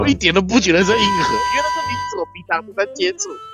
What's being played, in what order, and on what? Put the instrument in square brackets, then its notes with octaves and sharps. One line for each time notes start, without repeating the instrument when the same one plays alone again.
[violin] B5 G6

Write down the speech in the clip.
我一点都不觉得是硬核，因为那是名字我平常都在接触，